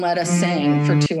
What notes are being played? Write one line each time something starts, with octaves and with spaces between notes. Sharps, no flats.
F3
D3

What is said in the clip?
let us sing for two